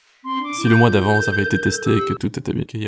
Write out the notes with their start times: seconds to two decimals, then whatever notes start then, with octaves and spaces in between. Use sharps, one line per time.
0.24 C4 C6
0.38 D4
0.44 D6
0.57 E4
0.65 F4 G6
1.05 A4
1.18 A#4
1.31 A4
1.45 A#4
1.66 A4
1.85 G4 E6